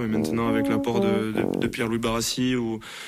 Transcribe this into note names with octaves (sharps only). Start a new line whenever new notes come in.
D#2
C#4
G3
F#1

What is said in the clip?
Mais maintenant, avec l'apport de, de, de Pierre-Louis Barassi ou,